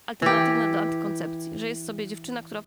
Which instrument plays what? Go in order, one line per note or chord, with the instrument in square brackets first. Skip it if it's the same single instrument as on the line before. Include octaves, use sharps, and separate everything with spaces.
[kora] E3 G4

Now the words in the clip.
alternatywna do antykoncepcji. Że jest sobie dziewczyna, która po